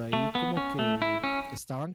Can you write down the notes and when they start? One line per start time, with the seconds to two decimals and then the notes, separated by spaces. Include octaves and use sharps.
0.13 A3
0.35 B3
0.57 C#4
0.79 A3
1.02 E4
1.24 C#4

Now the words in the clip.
ahí como que estaban